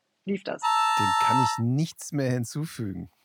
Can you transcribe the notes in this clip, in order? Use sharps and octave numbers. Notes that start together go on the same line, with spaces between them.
A5 A#5 E6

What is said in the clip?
lief das. Dem kann ich nichts mehr hinzufügen.